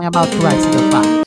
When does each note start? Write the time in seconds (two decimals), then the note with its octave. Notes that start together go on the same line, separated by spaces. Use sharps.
0.13 C4
0.23 A#3
0.32 G#3
0.41 G3
0.50 F3 D#4
0.63 F3
0.72 G#3
0.78 G3
0.91 G#3
1.03 A#3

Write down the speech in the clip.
要不要出来吃个饭？